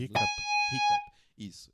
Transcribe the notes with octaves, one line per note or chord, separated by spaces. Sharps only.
G#5